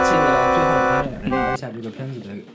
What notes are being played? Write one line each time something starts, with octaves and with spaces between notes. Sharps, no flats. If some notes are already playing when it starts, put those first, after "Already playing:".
Already playing: C4 F#4 B4 D5
G4 C5 F#5